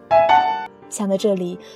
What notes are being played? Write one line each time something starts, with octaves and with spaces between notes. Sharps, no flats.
E5 G#5
F#5 A5